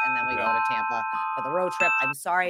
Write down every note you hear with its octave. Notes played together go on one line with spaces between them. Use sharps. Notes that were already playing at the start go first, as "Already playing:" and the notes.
Already playing: A5 E6 G6 D#7
A5 C6 E6 G6
A5 C6 D#6 G6
A5 E6 G6 E7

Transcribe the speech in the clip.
and then we go to Tampa for the road trip. I'm sorry,